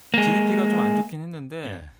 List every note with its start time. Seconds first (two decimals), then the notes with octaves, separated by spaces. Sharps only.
0.14 G#3 A#3